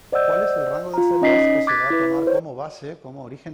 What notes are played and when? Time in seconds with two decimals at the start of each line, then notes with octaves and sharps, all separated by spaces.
0.12 C5 D5 D#5 F#5 E6 G6
0.94 F4 A#5
1.22 C#4 D#4 D#5 G#5 B6 C7
1.67 D6 F#6 G#6 A6 B6
1.90 E4 B4
2.27 C5 C#5